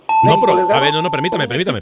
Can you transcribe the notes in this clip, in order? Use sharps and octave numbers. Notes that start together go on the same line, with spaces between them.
A5